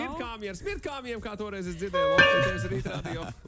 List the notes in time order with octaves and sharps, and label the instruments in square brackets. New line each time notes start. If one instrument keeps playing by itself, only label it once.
[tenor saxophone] C#5
[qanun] D5 [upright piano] G6 D#7 F7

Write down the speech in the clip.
Smirkāmiem, smirkāmiem, kā toreiz es dzirdēju, Lotte, tevis rītā radio,